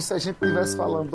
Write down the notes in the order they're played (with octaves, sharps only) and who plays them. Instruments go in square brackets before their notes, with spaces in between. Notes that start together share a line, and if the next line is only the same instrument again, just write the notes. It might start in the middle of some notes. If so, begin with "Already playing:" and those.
[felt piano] G2 G6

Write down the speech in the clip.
se a gente estivesse falando de